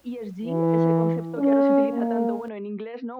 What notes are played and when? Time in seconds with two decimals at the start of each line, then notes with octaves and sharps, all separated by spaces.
0.45 E3
1.38 C#4
1.91 A#3